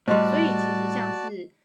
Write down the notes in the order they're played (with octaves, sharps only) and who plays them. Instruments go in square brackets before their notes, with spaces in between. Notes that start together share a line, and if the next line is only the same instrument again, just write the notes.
[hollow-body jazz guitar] A2 G3 [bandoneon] F#4 D5 A5 [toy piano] C5 D#5 C6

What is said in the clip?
所以其实像是